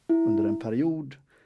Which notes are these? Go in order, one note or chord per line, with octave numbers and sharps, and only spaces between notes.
E4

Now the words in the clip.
under en period